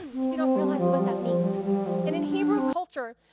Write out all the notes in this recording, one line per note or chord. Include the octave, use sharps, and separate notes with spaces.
C4
C4
G3
F3
G3
F3
G3
G3
F3
D4
D4
C4